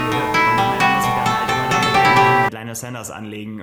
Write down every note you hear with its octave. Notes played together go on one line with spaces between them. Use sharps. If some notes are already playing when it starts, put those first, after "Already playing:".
Already playing: A3 D#4
B2
B2 E4
G3
G3 F#4
B2
A3 A4
C3 A4
F#3 A4
A4
C3 G4
E4
A3 G4